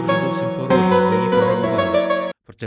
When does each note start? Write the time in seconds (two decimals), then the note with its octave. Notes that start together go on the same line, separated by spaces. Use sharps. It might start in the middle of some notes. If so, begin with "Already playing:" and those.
Already playing: E3 F#3
0.09 C#5
0.70 F#3 C5
0.91 B4
1.12 A#4
1.32 A#3 B4
1.41 C#5
1.48 C5
1.63 E4 C#5
1.78 C#5
1.94 D5
2.10 C#5